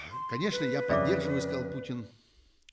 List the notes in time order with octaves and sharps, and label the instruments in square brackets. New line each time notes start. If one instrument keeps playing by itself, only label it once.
[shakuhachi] C6
B4
[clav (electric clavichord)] F2 C#3 [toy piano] D5 E5 D6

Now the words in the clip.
конечно, я поддерживаю, сказал Путин.